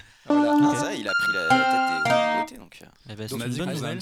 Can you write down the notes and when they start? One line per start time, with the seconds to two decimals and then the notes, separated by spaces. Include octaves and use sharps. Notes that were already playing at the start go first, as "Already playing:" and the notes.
0.30 D4
1.09 F6
1.50 C4
2.05 A#3 D#4